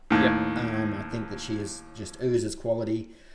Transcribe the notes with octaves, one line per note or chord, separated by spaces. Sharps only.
D#2 A2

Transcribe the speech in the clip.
Yep. Um, I think that she is just oozes quality.